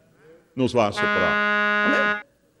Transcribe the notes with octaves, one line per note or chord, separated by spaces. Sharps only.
G#3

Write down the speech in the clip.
Nos va a separar. Amén.